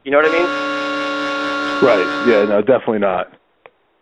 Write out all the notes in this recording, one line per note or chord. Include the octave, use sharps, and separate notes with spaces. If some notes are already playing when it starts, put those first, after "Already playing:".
D3 C#5 F6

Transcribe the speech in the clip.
You know what I mean? Right. Yeah. No, definitely not.